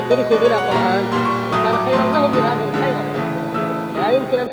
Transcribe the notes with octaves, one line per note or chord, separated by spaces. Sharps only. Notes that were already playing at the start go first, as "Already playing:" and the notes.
Already playing: B2 G#3
D#5
B2 G#3 D5
C#5
F#5
A#2 G3 A#3 A#5
A#2 G3 A#3 C6
C#6
A2 F#3 A3 D#6
D6
A2 F#3 A3 C6
D#6
D3 F3 G#3 D#6
D3 F3 G#3
C#3 E3 A3
C#3 E3 A3 E6
C3 D#3 G#3 D#6